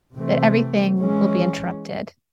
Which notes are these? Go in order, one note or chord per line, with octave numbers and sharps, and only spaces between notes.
C3 E3 A3 C4
E3 G#3 C#4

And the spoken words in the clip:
that everything will be interrupted,